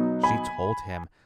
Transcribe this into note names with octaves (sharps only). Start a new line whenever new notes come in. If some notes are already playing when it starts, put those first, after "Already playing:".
Already playing: B2 F#3 B3 D#4
G#5 B5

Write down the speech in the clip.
She told him